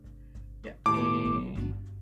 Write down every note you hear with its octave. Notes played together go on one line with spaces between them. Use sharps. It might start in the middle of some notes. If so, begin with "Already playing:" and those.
D#2 A2 D6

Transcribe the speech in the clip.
Eh,